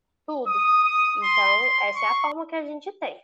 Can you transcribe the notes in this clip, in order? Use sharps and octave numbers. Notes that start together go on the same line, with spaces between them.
D#6
D#6
C6
C6
C#6